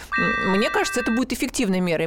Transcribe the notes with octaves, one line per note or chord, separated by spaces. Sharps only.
D6 G6 A#6 B6 E7